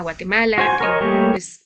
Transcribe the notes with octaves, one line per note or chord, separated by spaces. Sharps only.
F#4 C5 G#5
A#4 C#5 D#5
G3 A3 A#3 G4 C#5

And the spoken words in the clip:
Guatemala. Eh, pues